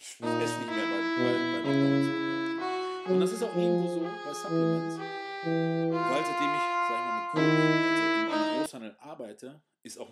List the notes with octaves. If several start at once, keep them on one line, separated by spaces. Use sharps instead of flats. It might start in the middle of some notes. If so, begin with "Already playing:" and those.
A#2 D#4
E4
B2
C#3 E4
F#4
F#3 G#4
F3
G#4
E3
G4
E3
F4
D#3 E4
D#4